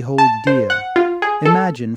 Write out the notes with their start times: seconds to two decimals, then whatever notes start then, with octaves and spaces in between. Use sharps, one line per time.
0.18 A5
0.47 C5
0.70 F#5
0.96 F4
1.22 G#4
1.45 A4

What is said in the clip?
hold dear. Imagine,